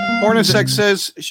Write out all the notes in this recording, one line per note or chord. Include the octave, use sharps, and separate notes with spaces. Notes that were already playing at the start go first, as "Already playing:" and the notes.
Already playing: G3 F5
A#3
G3
C3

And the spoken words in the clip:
Hornacek says,